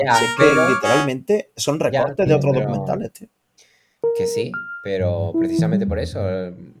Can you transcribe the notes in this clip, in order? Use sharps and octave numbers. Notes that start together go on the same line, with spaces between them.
A#4
C#5 D6 F6
C#4 F#4 G#4
C#3 F#3
A#4
F6
G2
E4
E3
G3
E2
G2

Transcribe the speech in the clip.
Ya, si es que literalmente son Ya, recortes de otros pero- documentales, tío. Que sí, pero precisamente por eso eh,